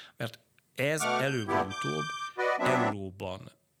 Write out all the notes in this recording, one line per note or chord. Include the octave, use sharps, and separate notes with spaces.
B2 A3 F#5 C#6 D6 F6
G6
G2 A#2 D3 B3 E4 G4
D6 G6
F#4 B4 D5 D#5
F#3 B3 C4 D4 E5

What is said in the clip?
mert ez elő vagy utóbb euróban